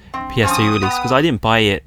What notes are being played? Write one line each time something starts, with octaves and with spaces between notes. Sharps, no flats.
C4
F3 C4 C#4 D#6
B3 G5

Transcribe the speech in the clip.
PS3 release? Because I didn't buy it